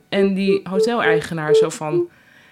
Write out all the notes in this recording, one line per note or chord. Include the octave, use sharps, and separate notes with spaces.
G4
G4
A4
A4
A4
F4